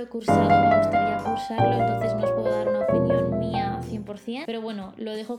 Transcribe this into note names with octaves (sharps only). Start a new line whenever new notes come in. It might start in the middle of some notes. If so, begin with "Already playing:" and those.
G1 G2 E3 G#3 F5
F5
F5
E5
F5
G5
A#1 A#2 G3 A#3 G5
F5
E5
C#5
C5
C5
E5
E1 E2 C3 F3 A#3 C#5
C#5
E5
G5